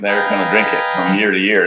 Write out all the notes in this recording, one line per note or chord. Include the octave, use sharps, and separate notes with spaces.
B4 D#5 F5 G5 G#5 A#5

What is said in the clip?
They're going to drink it from year to year.